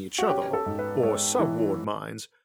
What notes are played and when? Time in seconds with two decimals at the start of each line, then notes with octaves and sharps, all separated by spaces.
0.18 F#4
0.29 C#4 G4
0.53 A4
0.66 G#2
0.79 B4
1.03 G#3 C#5
1.39 E3